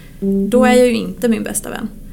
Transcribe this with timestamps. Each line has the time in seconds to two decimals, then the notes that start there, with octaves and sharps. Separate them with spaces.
0.22 G3
0.53 A3